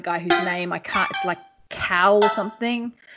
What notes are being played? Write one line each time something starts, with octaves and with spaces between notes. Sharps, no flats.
F4 G5 D#6 B6
A5 C#6 D6
G5
E5 A5 F#6 G6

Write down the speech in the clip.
guy whose name I can't it's like Cal or something